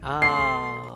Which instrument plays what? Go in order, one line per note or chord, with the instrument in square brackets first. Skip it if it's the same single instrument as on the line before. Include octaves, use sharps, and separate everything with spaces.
[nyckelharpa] A3 C6 [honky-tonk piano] C7